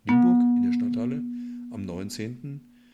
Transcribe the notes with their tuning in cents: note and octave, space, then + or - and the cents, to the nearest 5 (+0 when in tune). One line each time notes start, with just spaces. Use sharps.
B3 -30